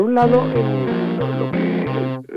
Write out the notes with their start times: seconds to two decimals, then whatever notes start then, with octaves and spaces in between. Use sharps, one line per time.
0.22 D#3 C4
0.55 C3
0.87 F3 A#3
1.20 C3
1.53 F3 G#3 C4
1.86 C3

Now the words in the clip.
un lado, en lo, que